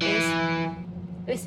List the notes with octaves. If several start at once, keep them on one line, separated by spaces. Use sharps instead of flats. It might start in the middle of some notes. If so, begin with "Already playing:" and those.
E3